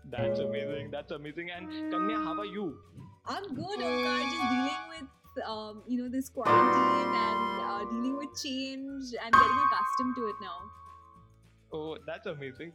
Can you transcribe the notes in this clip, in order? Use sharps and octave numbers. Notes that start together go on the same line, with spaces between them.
A#2 G#3 C#5
D#4
D#6
B3 G#5 C#6 D6
F#5
A#2 G3 D#4 F#4 B4 C5 D5 C6
C6 C#6 D#6 G6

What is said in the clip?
That's amazing. That's amazing. And Kanya, how are you? I'm good, Omkar. Just dealing with um, you know this quarantine and uh, dealing with change and getting accustomed to it now. Oh, that's amazing.